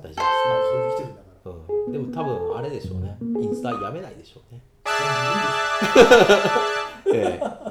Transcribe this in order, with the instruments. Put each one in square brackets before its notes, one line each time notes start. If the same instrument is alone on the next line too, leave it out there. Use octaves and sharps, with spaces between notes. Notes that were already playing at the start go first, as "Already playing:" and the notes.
[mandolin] A4 C5
[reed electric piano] G#4
B3
B3
G#5
A4
A#4
F#2
B2
A#3
G#4
B3
D#6
[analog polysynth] G#4 D5 E5 A5 E6 F#6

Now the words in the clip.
大丈夫ですか？今、それで来てるんだから。うん、でも多分あれでしょうね。インスタやめないでしょうね、それは無理でしょええ。